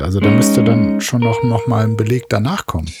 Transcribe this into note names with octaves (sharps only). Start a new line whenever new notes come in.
G#3 C#4 D#4
A#4